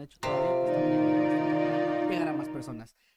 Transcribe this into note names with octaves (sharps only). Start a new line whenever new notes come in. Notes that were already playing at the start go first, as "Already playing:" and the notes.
C3 F4
D#3 D#4 D5